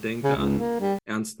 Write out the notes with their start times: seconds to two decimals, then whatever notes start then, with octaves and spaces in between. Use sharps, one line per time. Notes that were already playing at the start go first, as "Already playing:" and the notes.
0.23 C#3
0.36 C#2
0.59 A#3
0.80 G3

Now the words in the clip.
denke an Ernst